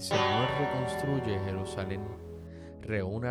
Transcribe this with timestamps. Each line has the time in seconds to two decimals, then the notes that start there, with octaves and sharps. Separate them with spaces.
0.11 B2 F#3 G3